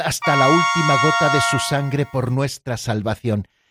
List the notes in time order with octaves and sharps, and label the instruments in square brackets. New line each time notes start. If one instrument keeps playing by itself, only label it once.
[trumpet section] F5 A#5 C#6